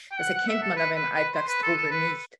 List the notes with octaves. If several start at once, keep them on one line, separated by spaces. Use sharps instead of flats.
G5
F#5
F#5
E5
A4
B4
B4
B4
C5
B4
A4
A4
B4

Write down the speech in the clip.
Das erkennt man aber im Alltagstrubel nicht.